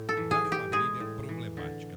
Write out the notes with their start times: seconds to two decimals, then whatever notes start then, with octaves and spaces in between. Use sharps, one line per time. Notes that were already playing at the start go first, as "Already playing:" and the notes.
Already playing: A2
0.09 A4
0.17 E3
0.31 G#4
0.45 A2
0.52 G4
0.72 G#3 G#4
1.00 A2
1.29 E3
1.57 D3